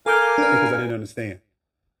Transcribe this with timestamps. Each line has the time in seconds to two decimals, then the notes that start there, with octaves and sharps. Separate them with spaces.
0.06 A4 A#4 F5 G#5 D6 G6
0.38 D4 B4